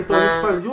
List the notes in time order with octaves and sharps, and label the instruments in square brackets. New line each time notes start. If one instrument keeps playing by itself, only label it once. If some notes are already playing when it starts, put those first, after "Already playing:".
[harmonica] E3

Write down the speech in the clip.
Então a gente fazia